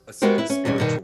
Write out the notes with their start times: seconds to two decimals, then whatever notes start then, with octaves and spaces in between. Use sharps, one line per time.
0.22 G#3 B3 F#4 G4 A#4 C5
0.38 E4 B4
0.50 C#4
0.65 E2 B2 G3 C#4
0.78 G2 B2 D#3